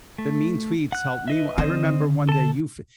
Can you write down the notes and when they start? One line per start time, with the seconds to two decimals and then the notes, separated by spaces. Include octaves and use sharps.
0.18 A3
0.92 F#5 F#6
1.28 B4 D#5 E5
1.58 D3 C4 C5 D#5
2.29 A4 A5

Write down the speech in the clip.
the mean tweets helped me. I remember one day you